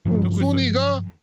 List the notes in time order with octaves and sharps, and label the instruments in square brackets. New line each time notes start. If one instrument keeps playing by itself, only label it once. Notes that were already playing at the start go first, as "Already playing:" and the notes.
[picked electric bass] G2 C#3 F3 F#3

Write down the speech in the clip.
음. 소니가